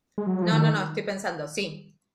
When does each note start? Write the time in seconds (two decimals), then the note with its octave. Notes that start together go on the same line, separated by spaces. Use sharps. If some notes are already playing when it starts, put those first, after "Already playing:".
0.18 G#3
0.27 F#3
0.42 F3
0.52 D#3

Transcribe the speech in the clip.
No, no, no, estoy pensando, sí.